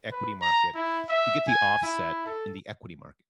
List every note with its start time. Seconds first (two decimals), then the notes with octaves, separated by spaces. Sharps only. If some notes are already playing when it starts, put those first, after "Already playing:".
0.12 B4
0.42 A#5
0.75 E4
1.09 E5
1.48 G#5
1.83 E4
2.26 A4